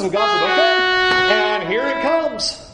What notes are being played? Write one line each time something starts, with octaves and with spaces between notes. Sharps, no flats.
G#4
F#4
E4